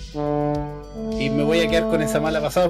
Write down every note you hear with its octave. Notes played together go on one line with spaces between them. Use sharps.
D3
A3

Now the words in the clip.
Y me voy a quedar con esa mala pasada